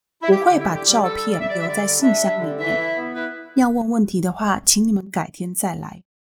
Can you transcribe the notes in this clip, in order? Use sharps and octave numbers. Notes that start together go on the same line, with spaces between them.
E4
G3 G4
D3 G4
E4
D3
G4
G3 G4
D3 A4
A4
G3
D5
E5
G3 D5
E5
D3 D5
G3
D4 E5
G3
D3
E3 E5
E4
B3
E4 B4